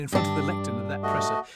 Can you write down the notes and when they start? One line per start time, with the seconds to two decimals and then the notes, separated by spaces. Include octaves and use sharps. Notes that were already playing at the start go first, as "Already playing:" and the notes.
0.12 G2 D4
1.03 A3 F#4 D#5